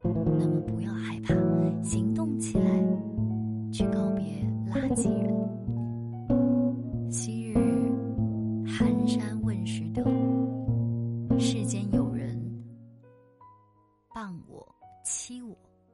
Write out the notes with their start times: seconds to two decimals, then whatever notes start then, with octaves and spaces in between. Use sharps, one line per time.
0.04 A2 F3
0.15 E3
0.26 D#3 F3
0.67 A2
1.29 A2 E3 F#3
1.92 A2
2.55 A2 F#3 G#3
3.18 A2
3.80 A2 G3 A3
4.42 A2
4.75 C#4
4.83 C4
4.90 B3
4.97 A#3
5.05 A#2 G3 A3
5.67 A#2
6.30 A#2 B3 C#4
6.93 A#2
7.55 A2 A#3 C4
8.18 A2
8.80 A2 A3 B3
9.43 A2
9.97 B3
10.05 A#2 A#3 C4
10.68 A#2
11.30 A#2 A#3 C4
11.93 A#2 B3 C#4